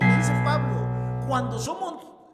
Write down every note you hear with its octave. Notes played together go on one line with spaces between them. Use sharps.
B1 G#6 B6 C7